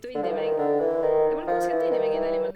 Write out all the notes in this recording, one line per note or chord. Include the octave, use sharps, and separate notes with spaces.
D3
F3
E3
D#3
D3
E3
D#3
F3
E3
D#3
E3